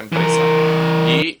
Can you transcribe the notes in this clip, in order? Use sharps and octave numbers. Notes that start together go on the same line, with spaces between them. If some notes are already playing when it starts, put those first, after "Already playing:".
E3 A#4